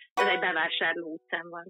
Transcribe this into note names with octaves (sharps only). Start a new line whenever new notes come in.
F#4 B4 F#5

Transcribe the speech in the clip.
ez egy bevásárló utcán van.